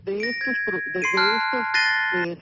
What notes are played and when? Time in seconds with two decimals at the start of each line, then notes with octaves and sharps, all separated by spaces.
0.20 A#6 D7
0.41 G#6
1.02 C6 C7 D7 D#7
1.17 A5 F6 F#6
1.74 F#6 A6 A#6 C7 D#7 G7